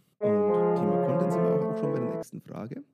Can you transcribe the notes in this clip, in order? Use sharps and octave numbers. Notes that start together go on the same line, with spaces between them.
G#3
F3
C#3
F3
A3
A3
E3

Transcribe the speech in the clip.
Und Thema Content sind wir auch, auch schon bei der nächsten Frage.